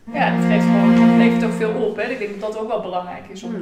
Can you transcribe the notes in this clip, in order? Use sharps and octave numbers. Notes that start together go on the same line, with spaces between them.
F3 A#3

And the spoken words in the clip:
Ja, en het geeft gewoon, het levert ook veel op. Hè? Ik denk dat dat ook wel belangrijk is om mm.